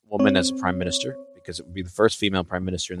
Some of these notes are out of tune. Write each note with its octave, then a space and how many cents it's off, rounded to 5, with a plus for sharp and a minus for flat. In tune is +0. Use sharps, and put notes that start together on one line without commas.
C4 +0 C#5 +0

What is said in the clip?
woman as a prime minister, because it would be the first female prime minister in